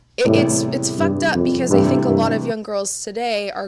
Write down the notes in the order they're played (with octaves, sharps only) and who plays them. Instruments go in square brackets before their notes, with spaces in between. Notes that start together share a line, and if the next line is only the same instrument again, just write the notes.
[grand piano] E2 C3 E3 G3 [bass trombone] A2
[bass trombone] G2
F2
[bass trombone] G2 [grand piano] C3 E3 A3
[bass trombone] G2